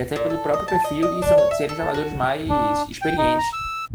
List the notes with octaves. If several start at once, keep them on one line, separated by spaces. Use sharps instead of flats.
A#2
A4
D#5
A5
D#5
D#5
D4
C#5
E5
A4
F#4
D4
G5
D#4
A#5
E6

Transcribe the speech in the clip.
até pelo próprio perfil de, são, de serem jogadores mais experientes.